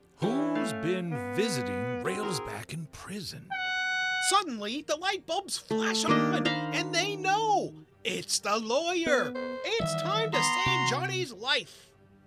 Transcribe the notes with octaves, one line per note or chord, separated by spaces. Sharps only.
E3 C#4 E4 G4
A3 F5
B3
C4 F#4
G#4 A#4
F#5
A3
D#3 A#3 D4 D#5
C5 F5 A#5 B5
B3 B4
C5
D#3 E3 G3 E5
B3 A#5 C6
C3 F#4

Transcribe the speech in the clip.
Who's been visiting Railsback in prison? Suddenly, the light bulbs flash on, and they know it's the lawyer. It's time to save Johnny's life.